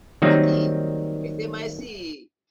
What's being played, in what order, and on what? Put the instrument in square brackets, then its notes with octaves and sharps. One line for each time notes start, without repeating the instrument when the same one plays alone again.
[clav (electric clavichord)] D#3 F#3 G3 A#3 C4 D#4